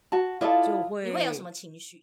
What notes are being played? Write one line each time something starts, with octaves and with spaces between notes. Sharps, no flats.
F#4 A5
E4 F4 A4 D5 D#5